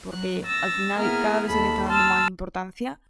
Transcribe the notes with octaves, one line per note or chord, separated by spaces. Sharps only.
F#3 F#6
E6 A6 A#6
A#3 B3 E4 G#4 A#4 F6
D#2 A4 B5
A5 C6 E6 F6 A6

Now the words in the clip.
Porque al final cada vez se le está dando más importancia.